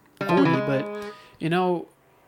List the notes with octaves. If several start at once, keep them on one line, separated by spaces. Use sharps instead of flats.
G3
F3
C#4
E3
G#3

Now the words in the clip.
40 but you know